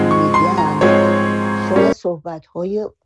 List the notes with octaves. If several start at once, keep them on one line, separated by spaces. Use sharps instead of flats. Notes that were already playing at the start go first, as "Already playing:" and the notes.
Already playing: G#2 F3 G#3 C4
C#6
C6
A#5
G#2 F3 G#3 C4 C#5
G3 A#3 C#4